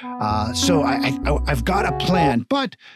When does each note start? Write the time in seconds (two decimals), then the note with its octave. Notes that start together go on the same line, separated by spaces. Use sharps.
0.03 B3
0.31 F2
0.62 C#4
1.23 B1
1.71 C#3 F#4
2.13 D#2 G#4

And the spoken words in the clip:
Uh, so I, I, I've got a plan, but